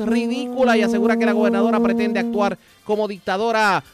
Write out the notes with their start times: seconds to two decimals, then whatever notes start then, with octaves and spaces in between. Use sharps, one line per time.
0.04 A#3
0.33 B3
0.62 A#3